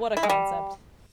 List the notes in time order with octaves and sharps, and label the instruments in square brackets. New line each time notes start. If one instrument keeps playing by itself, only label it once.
[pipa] E4
G#3
G3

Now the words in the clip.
What a concept.